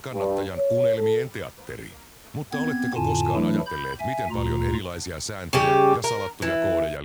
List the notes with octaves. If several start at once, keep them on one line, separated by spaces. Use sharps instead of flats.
G2
C#5
A4
B3 C4 G#6
F2 A2 D3 F4 G#5 A5
E3 F#3 A3 D4 E4
B5 G6
E5 G#5
D2 A#2 F4 A#5
C#3 G3 G4
A#4
E3